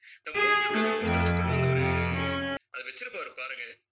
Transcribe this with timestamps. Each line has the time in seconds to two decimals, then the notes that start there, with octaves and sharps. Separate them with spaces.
0.34 G#4
0.73 A3
1.04 F2
1.47 C3
1.78 F2
2.14 C#4